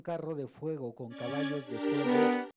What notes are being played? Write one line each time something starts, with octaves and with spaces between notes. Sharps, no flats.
C#4 D5 G#6
D4 G4 A#4
B3